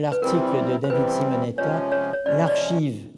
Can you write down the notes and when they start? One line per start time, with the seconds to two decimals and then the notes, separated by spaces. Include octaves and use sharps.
0.12 B4
0.22 C3 E3 G3 C4 A#4
0.84 C5
0.90 C3 E3 G3 C4 B4
1.58 C3 F3 G#3 C#4 C#5
1.92 C#5
2.13 C#5
2.25 C3 F3 G#3 C#4 D5
2.48 D5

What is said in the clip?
l'article de David Simonetta, L'archive